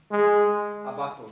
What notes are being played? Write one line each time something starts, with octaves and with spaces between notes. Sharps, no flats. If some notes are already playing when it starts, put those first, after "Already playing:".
G#3